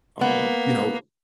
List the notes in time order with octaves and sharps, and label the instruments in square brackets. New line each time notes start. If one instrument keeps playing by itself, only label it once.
[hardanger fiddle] A#3 [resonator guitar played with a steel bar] B3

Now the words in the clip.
uh, you know,